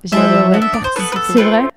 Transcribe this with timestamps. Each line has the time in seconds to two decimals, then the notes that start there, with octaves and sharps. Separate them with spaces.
0.12 C4 E4 A4 E5
0.54 B3 D4 A4
0.62 E5
0.73 D5
0.84 C5
0.96 D4 A4 B4
0.99 B3
1.12 B4
1.16 A4
1.37 A3 C4 F4 B4